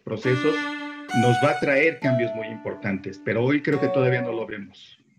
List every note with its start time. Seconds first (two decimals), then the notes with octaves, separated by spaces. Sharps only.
0.23 D4
1.09 F#5
2.02 D4 E5
3.72 F#3